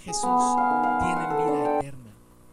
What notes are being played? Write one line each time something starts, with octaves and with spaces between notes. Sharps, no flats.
G#4
B3
G#4
F5
D#3
F5
C6
F#5
A4
D4
G5